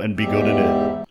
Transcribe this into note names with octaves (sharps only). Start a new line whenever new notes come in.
E2 G#2 G4 E5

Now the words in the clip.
and be good in it,